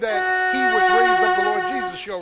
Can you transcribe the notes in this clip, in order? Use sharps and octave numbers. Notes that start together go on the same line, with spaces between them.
F#4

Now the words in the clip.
that he which raised up the Lord Jesus shall